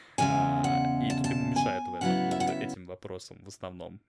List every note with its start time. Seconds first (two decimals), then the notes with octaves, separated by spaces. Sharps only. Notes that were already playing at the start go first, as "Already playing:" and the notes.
0.18 E2 C#3 G#3 G#5
0.64 F#5
1.10 A5
1.24 A5
1.56 G#5
2.01 C#3 F#3 B3 E4 F#5
2.31 E5
2.40 F#5
2.47 E5